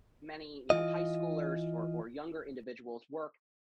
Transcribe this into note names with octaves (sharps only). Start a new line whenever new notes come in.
E3 F4 D#5